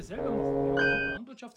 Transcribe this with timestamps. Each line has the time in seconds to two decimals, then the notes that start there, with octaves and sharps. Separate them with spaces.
0.18 D#2 C#3
0.77 F#6 G6 D#7